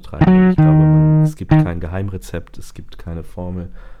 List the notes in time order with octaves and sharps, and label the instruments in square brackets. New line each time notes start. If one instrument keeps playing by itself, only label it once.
[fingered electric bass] D#3
F#3
D#3
D#3